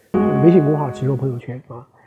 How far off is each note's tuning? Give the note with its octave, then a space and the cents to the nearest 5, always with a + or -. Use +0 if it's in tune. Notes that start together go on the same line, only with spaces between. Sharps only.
G#3 +0 F#4 +0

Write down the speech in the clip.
这个微信公号“秦说朋友圈”啊，